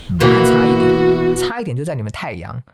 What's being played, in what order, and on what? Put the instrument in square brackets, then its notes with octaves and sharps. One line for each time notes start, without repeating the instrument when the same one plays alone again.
[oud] B2 E3 A#3 [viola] F#4